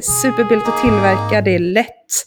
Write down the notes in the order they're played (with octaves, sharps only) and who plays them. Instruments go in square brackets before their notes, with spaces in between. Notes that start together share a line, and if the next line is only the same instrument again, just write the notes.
[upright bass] B2 D3 [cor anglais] G#4
[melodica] A#3 D#4
[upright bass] G#2 C4